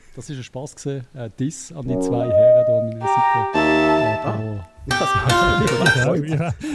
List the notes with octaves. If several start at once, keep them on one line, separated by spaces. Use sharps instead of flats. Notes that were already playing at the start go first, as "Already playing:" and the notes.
F#2
D#5
G4 A#5
D#2 E5 A5
G4
F4
A#4
G5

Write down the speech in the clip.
das ist ein Spaß gewesen. Äh, Diss an die zwei Herren hier an meiner Seite. Aber. Ah, ich habe es ernst genommen. Ich habe ja,